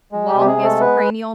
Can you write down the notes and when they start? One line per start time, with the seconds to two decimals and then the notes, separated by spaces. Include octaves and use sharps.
0.12 G#3
0.29 G3 G4
0.35 C3
0.40 G4
0.46 G#3 G#4
0.57 G#3
0.63 A3 A4
0.80 B3 B4